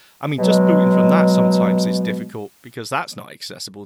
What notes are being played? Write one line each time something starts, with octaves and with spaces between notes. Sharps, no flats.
B2 F#3 G#3